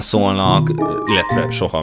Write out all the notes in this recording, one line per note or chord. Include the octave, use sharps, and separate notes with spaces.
B3
B2 D#3 F4
D#4 E4 G#4 G#5 D6
A#5 C6 A#6
A#2 G4 F5 A6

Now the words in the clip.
szólnak, illetve soha,